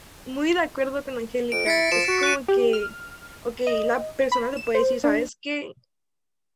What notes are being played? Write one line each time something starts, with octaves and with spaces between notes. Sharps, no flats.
F2 D7
E4 A6 B6 C#7
F3 E7
F#4
F#6 D#7
G4
F6
D#5
B5
E7
C5
D4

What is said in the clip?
muy de acuerdo con Angélica. Es como que, ok, la persona te puede decir, ¿sabes qué?